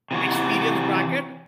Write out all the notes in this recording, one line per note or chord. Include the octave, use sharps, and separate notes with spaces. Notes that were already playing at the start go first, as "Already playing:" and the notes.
C3 E3 F#4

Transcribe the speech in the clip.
experience bracket